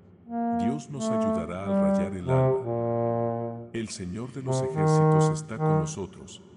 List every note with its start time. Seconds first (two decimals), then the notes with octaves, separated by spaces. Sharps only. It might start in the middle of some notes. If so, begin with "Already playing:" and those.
0.26 A#3
0.92 A3
1.58 G3
2.24 C3
2.58 A#2
4.46 C3
4.68 D#3
5.56 D#3